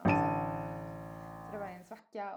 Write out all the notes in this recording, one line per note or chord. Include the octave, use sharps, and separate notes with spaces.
A1 D3 A5 D#7